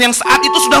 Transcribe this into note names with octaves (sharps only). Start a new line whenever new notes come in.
F#4 A5 C#6
A4
A5 C#6
F#4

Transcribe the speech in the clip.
yang saat itu sudah